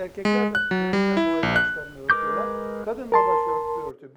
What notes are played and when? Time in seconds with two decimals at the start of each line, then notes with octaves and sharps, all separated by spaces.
0.25 G#3
0.55 F#6
0.71 F#3
0.93 G3
1.17 E4
1.43 A#1
1.56 F#6
2.10 G#3 A#4 B4 D6 G6
3.12 A#4 A5 C6